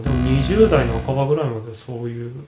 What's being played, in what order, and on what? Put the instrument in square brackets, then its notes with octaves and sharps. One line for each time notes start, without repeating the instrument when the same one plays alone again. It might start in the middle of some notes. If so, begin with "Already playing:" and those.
[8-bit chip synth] B1 [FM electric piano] E2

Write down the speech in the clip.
でも20代半ばぐらいまでそういう